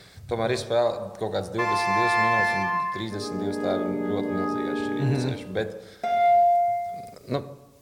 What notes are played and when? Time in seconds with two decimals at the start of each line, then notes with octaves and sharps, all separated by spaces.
1.58 F4 A5 C6 D6
3.10 G3 G#3 A#3 D4 G#4
6.03 F5